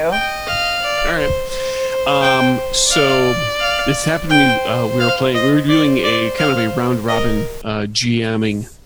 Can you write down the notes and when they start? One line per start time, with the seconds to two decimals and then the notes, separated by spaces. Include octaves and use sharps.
0.12 D#5 G5
0.47 F5
0.82 D5
1.17 C5
1.52 C5
2.22 G5
2.91 D5 F5
3.60 F5
4.30 C5 G5
5.00 F5
5.35 D#5
5.69 C5 D5
6.04 D5
6.38 F5
7.08 A#4 D#5